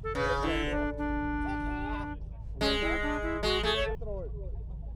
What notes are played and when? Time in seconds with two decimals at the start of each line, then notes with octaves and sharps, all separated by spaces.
0.03 A4
0.15 C#3 B4
0.43 D3 E4
0.71 D4
0.98 D4
2.61 G#3 C#4
2.82 E4
3.02 D4
3.23 E4
3.43 G#3 F#4
3.63 A3 G#4
3.76 C#5